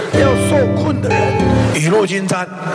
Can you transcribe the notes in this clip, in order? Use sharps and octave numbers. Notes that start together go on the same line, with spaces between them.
D#1 G2 G3 D4 E4 D5
G3 A4 G#5
A2 F#3 C4